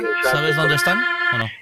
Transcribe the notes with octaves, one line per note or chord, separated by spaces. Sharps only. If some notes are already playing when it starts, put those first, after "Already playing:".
F4